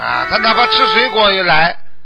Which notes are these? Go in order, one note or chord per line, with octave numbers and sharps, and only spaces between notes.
E4
F#4
G4
A4